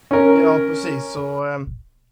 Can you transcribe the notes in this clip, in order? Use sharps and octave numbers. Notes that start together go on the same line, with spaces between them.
C#4 A#4